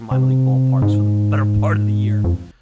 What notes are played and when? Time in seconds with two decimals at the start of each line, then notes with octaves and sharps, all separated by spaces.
0.11 C3
0.82 G#2
2.24 F2